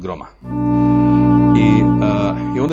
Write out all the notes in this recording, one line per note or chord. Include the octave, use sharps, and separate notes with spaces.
B1 D4